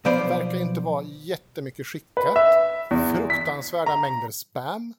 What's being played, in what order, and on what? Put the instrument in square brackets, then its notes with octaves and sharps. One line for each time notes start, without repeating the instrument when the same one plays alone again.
[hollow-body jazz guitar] B1 F3 B3 C5 D5 F5
[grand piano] B4
E5
E2
B6
A#5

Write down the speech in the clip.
verkar inte vara jättemycket skickat. Fruktansvärda mängder spam.